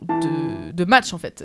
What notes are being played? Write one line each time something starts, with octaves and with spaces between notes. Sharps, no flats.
E3 A5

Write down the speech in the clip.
de, de match en fait.